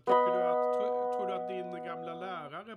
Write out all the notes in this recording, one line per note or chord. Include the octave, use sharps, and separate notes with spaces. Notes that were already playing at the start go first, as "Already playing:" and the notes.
B3 D#5 B5